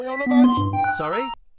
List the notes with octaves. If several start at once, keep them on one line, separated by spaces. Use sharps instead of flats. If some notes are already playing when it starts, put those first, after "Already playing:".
B6
B3
C6
G2
G5
F#6
E6
A#5